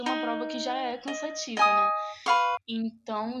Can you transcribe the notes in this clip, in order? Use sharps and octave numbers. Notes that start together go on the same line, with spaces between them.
D#4
D#5
D#5 G#5 D#6
B4 F5 C#6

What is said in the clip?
uma prova que já é cansativa, né? Então,